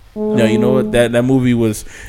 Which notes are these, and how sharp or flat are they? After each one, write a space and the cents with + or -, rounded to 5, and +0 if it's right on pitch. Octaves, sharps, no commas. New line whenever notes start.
G#3 +45